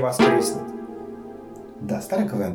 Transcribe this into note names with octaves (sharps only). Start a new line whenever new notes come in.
A3 A#3 E4 F4 G4 G#4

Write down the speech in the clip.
воскреснет. Да, старый КВН